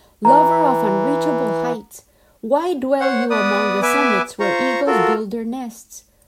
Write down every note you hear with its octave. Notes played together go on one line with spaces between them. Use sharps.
E3 A#5
C5 C#5 F#5
B3 B4 D5 D#6
B3 B4 E5 G#5 D6
F4 C5 A#5 C#6
F4 F#4 A4 A#4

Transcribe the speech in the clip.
lover of unreachable heights, why dwell you among the summits where eagles build their nests?